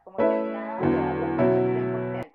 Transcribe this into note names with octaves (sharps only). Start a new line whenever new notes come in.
A3 C#4 E4 B4 E5
E2 D3 F#3
B2 F#3 C#4 E4